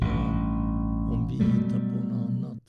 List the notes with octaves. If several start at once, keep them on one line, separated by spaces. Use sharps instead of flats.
A1 G2
B2 F#3 G3 A3